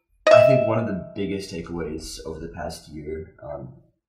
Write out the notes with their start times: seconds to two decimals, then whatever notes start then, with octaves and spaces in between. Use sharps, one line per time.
0.27 D#5 E5